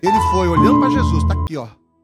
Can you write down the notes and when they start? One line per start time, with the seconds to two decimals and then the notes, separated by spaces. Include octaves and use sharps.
0.06 A5
0.16 E2 B5
0.56 B2 A3 D4 C6
0.96 E2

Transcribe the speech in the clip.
Ele foi olhando para Jesus, está aqui, ó.